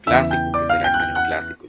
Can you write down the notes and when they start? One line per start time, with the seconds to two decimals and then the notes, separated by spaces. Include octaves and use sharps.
0.07 E2 C#3 E3 E5 E6
0.31 G5 G6
0.54 D5 D6
0.69 F5 F6
0.84 G5 G6
0.94 F#6
1.00 G5 G6
1.15 F#5 F#6